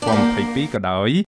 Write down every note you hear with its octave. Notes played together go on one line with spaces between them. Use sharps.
D4
G4
A#3